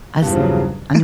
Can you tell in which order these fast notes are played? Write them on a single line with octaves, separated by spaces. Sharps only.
G2 E2 F3 C#3 F#3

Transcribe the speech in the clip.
אז אני